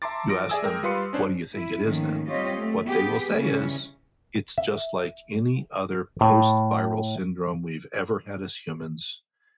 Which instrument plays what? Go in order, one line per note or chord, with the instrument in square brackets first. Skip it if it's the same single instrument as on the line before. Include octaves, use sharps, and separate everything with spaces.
[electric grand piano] E5 A5 A#5 C6 D6 A6
F3 A#6 D7
G#4 D5 E5 G#5 D#6 E6
G#3 A#4 G5
G3 F4 B4 F5 C6 C#7
C#4 D4 C5 C#5
[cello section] E4
G#2 D#3 F3 A3 A#3 C#4
G3 C4 F4 G4 C#5 D#5
A3
B3 G4 G#4
C#3 E3 G3 C#4
[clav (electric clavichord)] E5
A2